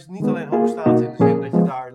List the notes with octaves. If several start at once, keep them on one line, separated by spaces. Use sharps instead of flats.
D#3 G#3 B3
A#3 F4 G#4
B2 A#3 D#4 F#4
A#2 F3 A#3 C#4 G#4
F3 G#3 B3